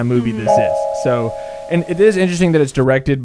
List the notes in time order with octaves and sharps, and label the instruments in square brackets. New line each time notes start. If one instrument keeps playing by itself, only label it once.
[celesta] C#5 D#5 E5 G#5